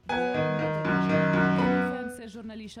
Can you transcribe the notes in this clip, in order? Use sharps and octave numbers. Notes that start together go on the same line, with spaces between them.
B3 G#5
D#3
D#3
F#2
D#3
F#2
B3 B5